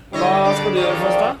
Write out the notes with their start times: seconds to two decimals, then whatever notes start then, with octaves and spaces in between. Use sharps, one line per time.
0.13 D3 G3 E4 C#5 D#5
0.43 C#3 D4 D5
0.76 G#1 F2 D#3 F3 C#5 D5